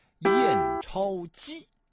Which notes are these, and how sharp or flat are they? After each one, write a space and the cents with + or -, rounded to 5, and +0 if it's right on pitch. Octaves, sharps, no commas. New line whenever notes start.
E4 +20 G4 +0